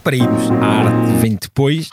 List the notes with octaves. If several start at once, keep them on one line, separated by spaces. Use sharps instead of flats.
A#2 F#3 C4 D#4
A#2 F#3 C4 D#4
A#2 F#3 C4 D#4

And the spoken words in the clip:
Para irmos à arte vem depois.